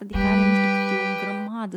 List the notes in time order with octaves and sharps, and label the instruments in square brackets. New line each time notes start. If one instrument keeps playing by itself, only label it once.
[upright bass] G3 [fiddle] G4 B4